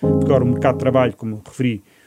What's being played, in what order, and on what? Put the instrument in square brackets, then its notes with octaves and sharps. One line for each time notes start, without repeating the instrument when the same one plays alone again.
[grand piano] F#2 D#3 G#3 C4